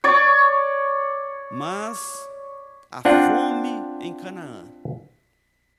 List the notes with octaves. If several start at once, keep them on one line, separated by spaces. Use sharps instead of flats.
C#5 D5 C#6
C4 D4 F4 F#5